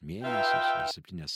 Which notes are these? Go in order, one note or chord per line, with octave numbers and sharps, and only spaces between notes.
D#4 F4 B4 E5 G5